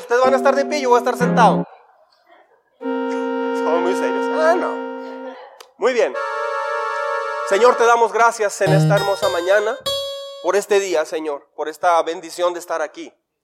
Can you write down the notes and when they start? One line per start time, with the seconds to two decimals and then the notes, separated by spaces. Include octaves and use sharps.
0.23 B3 G4 F5
1.21 F3 G#3 C#4
2.82 C4 A#4
6.14 A4 A#4 C#5 D5 A5
8.67 D#3
8.97 A#4
9.23 C5
9.86 C#5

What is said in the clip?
Ustedes van a estar de pie y yo voy a estar sentado. Son muy serios. Ah, no. Muy bien. Señor, te damos gracias en esta hermosa mañana por este día, Señor, por esta bendición de estar aquí.